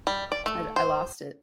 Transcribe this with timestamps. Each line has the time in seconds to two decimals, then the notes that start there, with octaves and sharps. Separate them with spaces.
0.07 G3
0.32 D5
0.46 A3
0.76 C5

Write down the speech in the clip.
I, I, lost it.